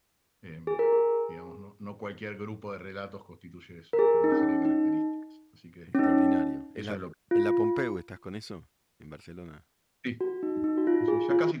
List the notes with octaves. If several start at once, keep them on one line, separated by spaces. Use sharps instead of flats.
G#4
A#4
G#4
A#4
G#4
D#4
C#4
D#4
C#4
D#4
F4
F#4
D#4
D#4
F#4
F4
G#4
F4